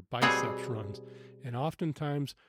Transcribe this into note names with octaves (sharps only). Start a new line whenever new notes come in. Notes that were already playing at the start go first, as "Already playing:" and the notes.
B2 G3 C4 G#4 C#5 F#5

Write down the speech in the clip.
biceps runs. And oftentimes,